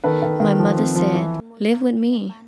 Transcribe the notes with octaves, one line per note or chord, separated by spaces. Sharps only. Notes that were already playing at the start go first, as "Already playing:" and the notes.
D#3 A4 B4
D#3
D#3
F3
C4
F3
E3